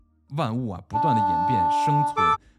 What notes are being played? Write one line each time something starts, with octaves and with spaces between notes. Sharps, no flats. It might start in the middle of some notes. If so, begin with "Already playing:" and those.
D4
A4 D6